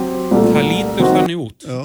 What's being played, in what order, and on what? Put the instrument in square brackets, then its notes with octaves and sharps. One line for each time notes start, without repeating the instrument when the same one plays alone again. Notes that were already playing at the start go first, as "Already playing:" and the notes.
Already playing: [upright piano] F#3 C4 G4
C2 A#2 A3
D#3 F#3 C4 D#4 F#4